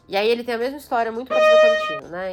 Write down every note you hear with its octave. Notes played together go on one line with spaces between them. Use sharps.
D#5